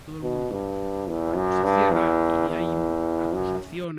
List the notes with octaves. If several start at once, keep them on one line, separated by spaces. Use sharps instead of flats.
B2
G2
E2
F#2
G2
E2
E2
F#2